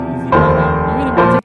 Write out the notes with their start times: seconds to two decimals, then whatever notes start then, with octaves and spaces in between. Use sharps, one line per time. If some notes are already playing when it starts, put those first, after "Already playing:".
Already playing: E2 C3 F3
0.32 F1 D#2 D#3 C5
1.17 A#2 F3 C5